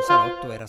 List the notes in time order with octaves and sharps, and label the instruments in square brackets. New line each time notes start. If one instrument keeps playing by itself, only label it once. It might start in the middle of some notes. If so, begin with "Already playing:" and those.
Already playing: [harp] C5
[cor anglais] F4